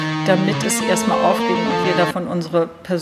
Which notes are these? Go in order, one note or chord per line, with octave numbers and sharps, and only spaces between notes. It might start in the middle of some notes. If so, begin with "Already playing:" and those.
Already playing: D#3
C#3
A3
A#3
A3 A#4
C5
A#3 A#4
A3
F3 A4
D#3